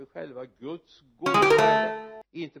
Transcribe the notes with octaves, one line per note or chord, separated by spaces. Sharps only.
C#4
G#3
G4
A#4
A3